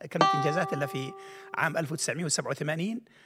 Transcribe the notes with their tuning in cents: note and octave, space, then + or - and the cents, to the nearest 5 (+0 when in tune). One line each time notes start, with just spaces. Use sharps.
G4 -10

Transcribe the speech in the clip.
كلمة إنجازات إلا في عام 1987